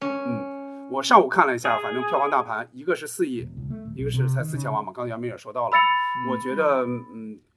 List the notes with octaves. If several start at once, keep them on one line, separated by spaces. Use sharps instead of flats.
C#4
G#4
D#1
C#2
A3
D#1
B1
C3
D#3
C#3
B5 E6 A6 C#7 F7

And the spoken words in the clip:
嗯，我上午看了一下，反正票房大盘一个是四亿，一个是才四千万嘛。刚才杨明也说到了，我觉得嗯，